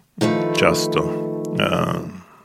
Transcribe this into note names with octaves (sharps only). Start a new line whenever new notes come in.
D#3 F3 A3 B4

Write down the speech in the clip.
často uh,